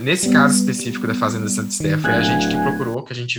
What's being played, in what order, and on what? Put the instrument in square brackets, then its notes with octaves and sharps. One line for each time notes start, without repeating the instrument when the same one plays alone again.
[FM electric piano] G3 B3
D#3
[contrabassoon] D1 [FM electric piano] G#5 F#6 G#6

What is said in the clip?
Nesse caso específico da Fazenda Santa Esther, foi a gente que procurou, que a gente